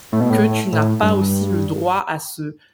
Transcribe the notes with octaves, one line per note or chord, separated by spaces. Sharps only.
A2
B2
A2
A2
G2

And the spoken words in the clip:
que tu n'as pas aussi le droit à ce